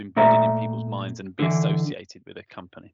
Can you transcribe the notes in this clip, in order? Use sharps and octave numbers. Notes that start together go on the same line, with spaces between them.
A#2 A3 E5 A#5
D3 E3